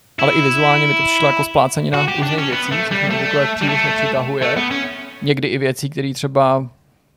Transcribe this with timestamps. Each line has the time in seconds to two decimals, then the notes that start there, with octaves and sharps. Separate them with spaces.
0.19 E4
1.94 F#4
2.08 G4
2.23 D4
2.38 C#4
2.52 B3
2.71 A3
2.91 G3
3.10 A3
3.61 G3
3.68 A3
4.42 A3
4.56 B3
4.71 C#4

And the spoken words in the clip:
ale i vizuálně mi to přišlo jako splácenina různých věcí, což mě obvykle příliš nepřitahuje. Někdy i věcí, které třeba